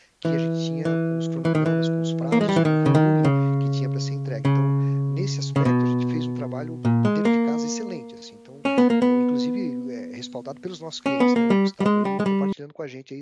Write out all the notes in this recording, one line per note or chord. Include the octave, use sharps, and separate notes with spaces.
E3
E3
E3
D#3
E3
A#3
G#3
G3
E3
D#3
C#3
D#3
C#3
C#3
C#3
B2
A#2
G#3
A#3
C#4
B3
A#3
B3
C#4
B3
A#3
G3
G3
G#3
G3
G#3
G3